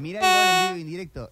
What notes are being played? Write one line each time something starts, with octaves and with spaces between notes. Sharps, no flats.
F#4